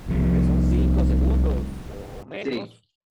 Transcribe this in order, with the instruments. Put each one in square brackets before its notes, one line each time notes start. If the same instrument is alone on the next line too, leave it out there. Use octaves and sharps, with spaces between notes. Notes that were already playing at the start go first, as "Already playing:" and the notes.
[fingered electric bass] C2 F3